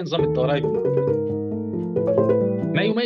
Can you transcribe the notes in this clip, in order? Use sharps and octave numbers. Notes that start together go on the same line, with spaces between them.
D#2 A4
D#2
F#3 A4
A#4
C#3 B4
B4
G#2 A#4
G#2
A3
F3
A2 B4
C#5
A2 C5
B4
G3
E3